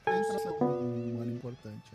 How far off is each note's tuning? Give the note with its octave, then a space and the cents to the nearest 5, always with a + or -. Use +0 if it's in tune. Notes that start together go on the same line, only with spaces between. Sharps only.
A4 +10 G#5 -25
B3 +0 F4 +40 D5 +0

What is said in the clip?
Tem pra ser um, um ano importante.